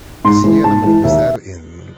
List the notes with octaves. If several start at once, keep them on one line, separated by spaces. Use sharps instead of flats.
G#2 C6
E3 G#3
G#2 A5
E3 G#3
D#2 E5